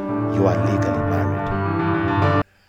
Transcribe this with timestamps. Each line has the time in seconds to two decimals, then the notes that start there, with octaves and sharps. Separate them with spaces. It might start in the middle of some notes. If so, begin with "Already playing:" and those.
Already playing: G3 D4
0.09 A2
0.23 A2
0.36 A2
0.51 G2 D4
0.65 G2
0.80 G2
0.94 D3
1.07 G2
1.22 G2
1.37 G2
1.51 G3
1.65 E3
1.79 G2
1.94 G2
2.08 G2
2.22 D3 D5